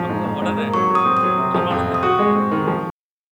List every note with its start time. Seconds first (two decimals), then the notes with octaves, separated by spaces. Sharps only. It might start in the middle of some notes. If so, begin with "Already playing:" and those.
Already playing: F3 C#6
0.09 G#2
0.25 G#2
0.42 G#2
0.57 A#3
0.74 F#3 C#6
0.90 F#3 D#6
1.06 C4
1.17 D#6
1.23 F#3
1.38 C3
1.54 F3
1.71 F2
1.87 C3
1.94 D#6
2.03 F#4 C#6
2.19 G#3
2.35 C4
2.51 D#3
2.67 F3